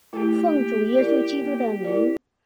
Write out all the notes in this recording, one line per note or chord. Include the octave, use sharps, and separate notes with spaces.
A3 E4 G4 A4
A#3
E4 A#4 D5
A#3
E4 A#4 D5